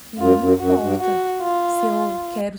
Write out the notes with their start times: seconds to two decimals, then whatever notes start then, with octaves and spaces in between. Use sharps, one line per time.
0.18 F#2 F4
0.39 F#2
0.59 F#2 F#4
0.80 G2
1.00 F#4
1.42 F4